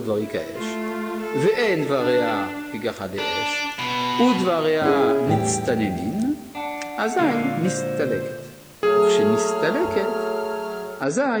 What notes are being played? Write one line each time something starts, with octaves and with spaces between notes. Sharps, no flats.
E4
A3 F4
A4
D4
D4
B2
C#4 E4 G#4
E2 A2 G3 G4
D4 F#5
A#2 D3 G#3 F5
C5
F#3 A3 G#4 F6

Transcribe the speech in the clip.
דברי כאש, ואין דבריה כגחלי אש, ודבריה נצטננין, אזי נסתלקת. וכשנסתלקת, אזי